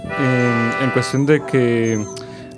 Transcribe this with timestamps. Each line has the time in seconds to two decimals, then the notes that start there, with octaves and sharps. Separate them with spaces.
0.10 G4 B4 D5 E5